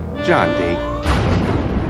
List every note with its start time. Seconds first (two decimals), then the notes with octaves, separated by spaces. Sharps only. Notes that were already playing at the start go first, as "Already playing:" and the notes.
0.16 D4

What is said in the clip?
John Dee.